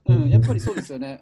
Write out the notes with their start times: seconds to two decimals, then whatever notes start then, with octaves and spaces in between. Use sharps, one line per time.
0.08 B2
0.33 A2